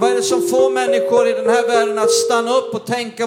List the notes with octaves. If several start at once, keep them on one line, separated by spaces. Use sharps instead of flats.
G4
F4
G4
C#5
C5
A#4
G#4
A#4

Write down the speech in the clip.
Vad är det som får människor i den här världen att stanna upp och tänka,